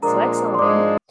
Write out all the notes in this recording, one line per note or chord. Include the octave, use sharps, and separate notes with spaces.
A#2 F3 G#3 D4 A#4 A#5
C6
G#2 F3 G#3 D4 D5 D6